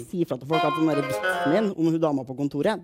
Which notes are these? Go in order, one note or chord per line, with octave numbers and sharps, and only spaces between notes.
F4
D#4
C4
G#3
F#3
F3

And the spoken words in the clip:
å si fra til folk at den der vitsen din om hun dama på kontoret,